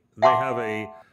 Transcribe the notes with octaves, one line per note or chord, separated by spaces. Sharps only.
E5 F#5 A5 C6 D6